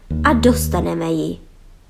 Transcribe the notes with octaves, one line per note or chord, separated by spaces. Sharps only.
D#2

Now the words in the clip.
a dostaneme ji.